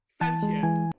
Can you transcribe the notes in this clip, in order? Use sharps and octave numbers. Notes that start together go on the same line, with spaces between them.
E3 A5
G#3
E3 G#5